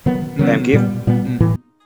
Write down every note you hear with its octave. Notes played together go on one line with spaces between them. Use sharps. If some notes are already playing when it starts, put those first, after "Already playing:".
D#3 F#3 B3
D#3 F#3 B3
A#2 G3 B3
A#2 G3 B3
A2 E3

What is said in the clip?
فاهم كيف؟ مم.